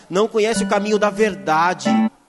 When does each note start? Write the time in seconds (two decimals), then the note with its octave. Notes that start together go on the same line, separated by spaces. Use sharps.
0.53 G3 D5 F#6
1.85 A3 E4 D5 G5